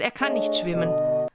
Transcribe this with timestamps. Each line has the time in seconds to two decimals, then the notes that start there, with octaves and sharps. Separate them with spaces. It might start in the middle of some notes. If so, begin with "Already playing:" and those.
0.21 A3 D4 G#4 C#5 D#5
0.72 B2 D3 D#5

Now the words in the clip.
Er kann nicht schwimmen.